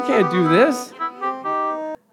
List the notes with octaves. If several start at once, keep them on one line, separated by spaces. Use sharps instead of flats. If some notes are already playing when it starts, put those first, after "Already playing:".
Already playing: B3
A4
G4
F#4
E4
B3 E4
C4 G4
D#4 G4